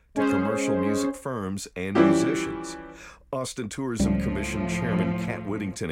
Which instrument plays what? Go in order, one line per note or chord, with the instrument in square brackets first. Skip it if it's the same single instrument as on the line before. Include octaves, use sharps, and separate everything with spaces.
[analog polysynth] G#3 C#4 G#4 C5
[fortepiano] E3 F3 G3 C#4 E4 G4
[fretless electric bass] C#2 G3 [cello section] A2 F3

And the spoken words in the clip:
to commercial music firms and musicians. Austin Tourism Commission Chairman Kat Whittington